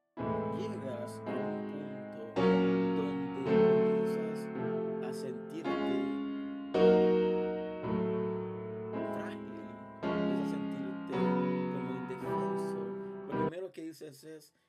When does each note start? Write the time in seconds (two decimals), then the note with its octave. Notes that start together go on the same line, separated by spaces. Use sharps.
0.17 A2 E3 G#3 C4 E4
1.26 G#3 C4 D#4 F#4
2.36 A#2 F#3 A#3 C#4
3.46 D3 F#3 A3 C4
4.55 C3 F3 A3
5.64 G#3 C#4 F4
6.74 F#3 A#3 D#4 F#4 A#4
7.83 A2 F#3 A3
8.93 G#3 C4 E4
10.03 F3 G#3 C#4
11.12 C#3 F#3 B3
12.21 C3 E3 G3
13.31 C3 D#3 G3 B3